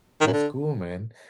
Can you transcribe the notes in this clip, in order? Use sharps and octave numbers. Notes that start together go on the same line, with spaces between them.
D#3
F#2
D3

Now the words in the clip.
That's cool, man.